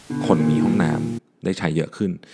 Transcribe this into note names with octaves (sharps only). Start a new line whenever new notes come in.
B2 D3
A#2 A#3
A#2 D3
D#3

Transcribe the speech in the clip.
คนมีห้องน้ำได้ใช้เยอะขึ้น